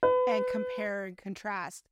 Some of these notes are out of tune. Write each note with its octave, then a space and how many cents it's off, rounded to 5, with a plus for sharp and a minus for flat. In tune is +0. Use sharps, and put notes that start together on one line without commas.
B4 +30